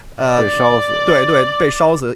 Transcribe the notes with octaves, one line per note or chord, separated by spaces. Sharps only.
D5